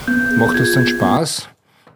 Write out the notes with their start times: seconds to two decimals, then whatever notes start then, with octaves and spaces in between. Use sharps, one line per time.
0.08 B3 G6
0.31 G#4
0.54 F4 G#6
0.78 B3
1.02 B3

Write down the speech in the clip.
Macht es dann Spaß?